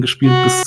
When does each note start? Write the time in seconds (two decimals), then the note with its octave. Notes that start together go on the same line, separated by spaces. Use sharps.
0.25 F#4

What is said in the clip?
gespielt bis